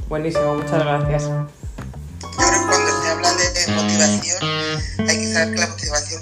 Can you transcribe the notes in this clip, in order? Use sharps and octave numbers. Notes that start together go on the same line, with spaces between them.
D3 D5
C#6
C4 E4 F4
G#4 C#5
E4 F4 C5 C#5
G#2
D#3
A3